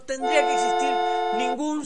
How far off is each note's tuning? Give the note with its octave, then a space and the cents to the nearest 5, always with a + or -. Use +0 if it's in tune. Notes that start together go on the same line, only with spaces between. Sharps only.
F4 +0 A4 +0 F#5 -35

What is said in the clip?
tendría que existir ningún